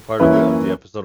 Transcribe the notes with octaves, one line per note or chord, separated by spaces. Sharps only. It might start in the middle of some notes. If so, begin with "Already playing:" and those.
E3 A#3 C#4 E4 B4